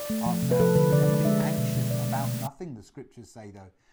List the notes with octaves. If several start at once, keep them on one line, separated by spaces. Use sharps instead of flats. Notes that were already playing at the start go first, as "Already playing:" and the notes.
Already playing: D5
A3
F3
C3
B4
F3 A4
D3 B4
D3 D5
D5
G#3
D5
G#3 E5
G#3
B2
B2
B2 D5
A3
B2